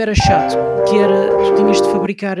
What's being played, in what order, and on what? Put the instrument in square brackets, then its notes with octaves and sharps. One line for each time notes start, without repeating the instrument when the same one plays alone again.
[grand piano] G5
[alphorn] C3 [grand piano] D5 F5
[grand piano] A#4 D5
[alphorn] G3 [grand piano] A#4 D5
[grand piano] G#4 C5
[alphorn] G3 [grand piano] G4 A#4
[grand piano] D4 F4
G4
G#4